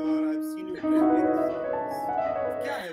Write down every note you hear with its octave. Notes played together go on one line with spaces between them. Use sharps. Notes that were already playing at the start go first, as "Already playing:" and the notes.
Already playing: D#4
D#4
E4
F#4
B4
C#5
D#5
E5
D#5
B4
C#5
A5
G#5
F#5
E5
D#5
C#5
B4